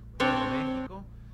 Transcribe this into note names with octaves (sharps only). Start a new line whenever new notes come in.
C4 D4 C#5